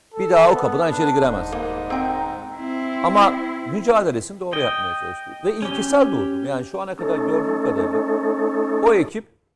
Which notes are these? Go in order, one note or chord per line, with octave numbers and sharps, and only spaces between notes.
A4
B3
D4
D#1 G#2
A#3 B4
C4 G#4 A#4 G5 A#5
C4 E4
D#5 G5
C#4 G4
A3 C#4 D#4 A4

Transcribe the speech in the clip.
bir daha o kapıdan içeri giremezsiniz. Ama mücadelesini doğru yapmaya çalıştı ve ilkesel durdu. Yani şu ana kadar gördüğüm kadarıyla o ekip